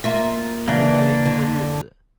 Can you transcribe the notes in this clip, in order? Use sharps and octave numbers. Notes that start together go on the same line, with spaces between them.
A#3 F4 E5
C#3 E3 A#3 D4
F2 D3